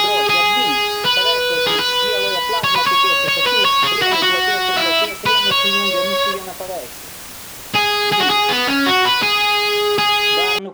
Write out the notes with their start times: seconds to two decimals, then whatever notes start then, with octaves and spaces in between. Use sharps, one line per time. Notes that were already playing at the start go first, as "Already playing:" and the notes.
Already playing: G#4
0.29 G#4
1.05 B4
1.67 G#4
1.78 B4
2.64 C#5
2.76 B4
2.87 C#5
3.28 C#5
3.46 B4
3.65 C#5
3.84 G#4
4.02 F#4
4.12 E4
4.22 F#4
4.76 E4
5.26 B4
5.51 C#5
7.74 G#4
8.12 G#4
8.20 F#4
8.29 G#4
8.49 B3
8.68 C#4
8.86 F#4
9.05 B4
9.23 G#4
9.98 G#4